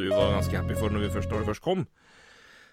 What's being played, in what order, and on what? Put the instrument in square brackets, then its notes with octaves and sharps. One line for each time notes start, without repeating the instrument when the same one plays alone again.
[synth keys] D#5
[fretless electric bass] F1 F2 C#3 [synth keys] C#5
[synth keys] C#5
C#5
C#5
G#4